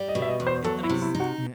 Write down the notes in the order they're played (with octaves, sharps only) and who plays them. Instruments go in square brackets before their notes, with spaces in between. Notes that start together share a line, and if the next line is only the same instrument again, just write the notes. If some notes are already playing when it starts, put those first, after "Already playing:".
Already playing: [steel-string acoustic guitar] G3
[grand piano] D#5
[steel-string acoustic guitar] B2
[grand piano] E5
D#5
[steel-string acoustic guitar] E2
[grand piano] C5
[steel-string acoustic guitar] F#3 [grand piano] A4
[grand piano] E4
[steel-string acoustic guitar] C3
[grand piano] E4
[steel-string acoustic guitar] D#4
[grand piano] F#4